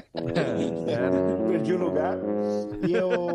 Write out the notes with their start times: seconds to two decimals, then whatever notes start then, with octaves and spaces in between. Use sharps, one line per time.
0.15 E2
0.97 F#2
1.38 A2
1.80 F#2
2.22 G#2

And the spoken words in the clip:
É, né? Perdi o lugar. E eu...